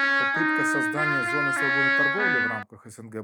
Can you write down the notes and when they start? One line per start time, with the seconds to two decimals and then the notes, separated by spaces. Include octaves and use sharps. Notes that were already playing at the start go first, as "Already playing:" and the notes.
Already playing: C#4
0.35 D#4
0.96 F4
1.26 F4
1.57 C#4
2.18 B3